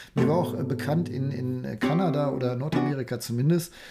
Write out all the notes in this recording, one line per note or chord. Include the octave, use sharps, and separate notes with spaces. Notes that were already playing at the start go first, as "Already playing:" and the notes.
G#2 B2 E3 F3 A3
C4 G4 C#5
E3 B3 D4 F#4